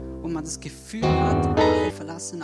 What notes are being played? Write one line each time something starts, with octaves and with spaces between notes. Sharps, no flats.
E2 D#3 C4 F#4
D#4 G#4 A4 B4 A#5